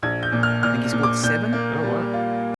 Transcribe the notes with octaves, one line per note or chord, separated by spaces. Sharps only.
A#1 G#6
G6
A#2
F6
A#2 F6
A#2
D6
A#2 G6
A#3
G3
F4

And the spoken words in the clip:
I think he scored seven. Oh, wow.